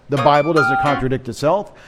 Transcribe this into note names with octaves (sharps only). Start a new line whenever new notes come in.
A#3 C4 C#5 D#6
D6
G5 D#6 F6
C4 C#4 F4 F#4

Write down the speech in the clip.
The Bible doesn't contradict itself.